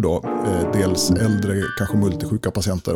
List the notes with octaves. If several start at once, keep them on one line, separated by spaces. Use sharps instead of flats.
A#3 B3 D4 F4 G#4 A4
C#3 G#3 A3 D4 D#4 F#4
C#3 A#3 G6
D6 F#6 G6 A6
A1 D#3 D4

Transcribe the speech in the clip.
då, eh, dels mm. äldre, kanske multisjuka patienter